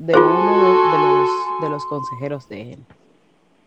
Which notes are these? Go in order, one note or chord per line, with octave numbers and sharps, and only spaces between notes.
F4 F#4 G#4 A4 C5 G#5 C6